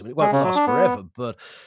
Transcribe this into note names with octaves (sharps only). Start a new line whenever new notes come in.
G#3
C#3
F#3
D4
B3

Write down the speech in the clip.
I mean, it won't last forever, but